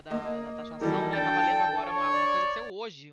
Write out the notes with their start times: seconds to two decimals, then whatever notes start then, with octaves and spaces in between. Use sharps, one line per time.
0.10 A#3 D#5
0.81 D#3 E3 F#3 G3 A4
1.13 D4 G5 A6
1.84 C#5
2.14 D5